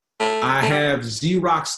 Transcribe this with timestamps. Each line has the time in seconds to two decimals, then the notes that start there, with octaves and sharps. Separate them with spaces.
0.20 A3
0.63 A3
0.71 G3